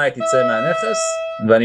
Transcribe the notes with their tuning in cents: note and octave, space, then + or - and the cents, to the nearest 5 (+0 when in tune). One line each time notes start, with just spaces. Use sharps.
E5 -20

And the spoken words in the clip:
היא תצא מהנכס, ואני